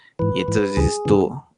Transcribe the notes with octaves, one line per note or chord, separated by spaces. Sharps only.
G#2 E3 B4
G#2 E3
D2 C#3 E3 G#4
C#3 E3